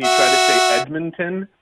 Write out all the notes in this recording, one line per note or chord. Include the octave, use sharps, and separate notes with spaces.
F#4 E5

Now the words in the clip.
you try to say Edmonton?